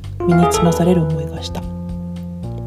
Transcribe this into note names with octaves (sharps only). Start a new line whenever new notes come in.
F4
F5
G#4
A4
B4